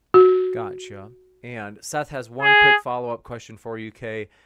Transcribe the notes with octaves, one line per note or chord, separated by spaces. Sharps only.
F#4
G#4